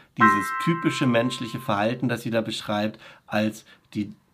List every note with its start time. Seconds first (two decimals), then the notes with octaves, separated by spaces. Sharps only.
0.20 C6 E6 G6 A#6 B6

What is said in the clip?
dieses typische menschliche Verhalten, das sie da beschreibt, als die,